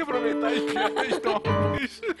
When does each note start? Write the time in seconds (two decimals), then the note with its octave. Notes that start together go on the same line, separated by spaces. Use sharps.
0.11 D4 A4 B4
1.45 G#1 G2 G#3 D5 B5 F#6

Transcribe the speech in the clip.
aproveitar as piadas novas.